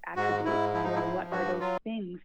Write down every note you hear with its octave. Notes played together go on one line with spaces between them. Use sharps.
G#2 F#4
G#2 E4
F3 E4
D#4
E4
F3
G2 F#4
F#3 F4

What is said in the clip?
attributes or what are those things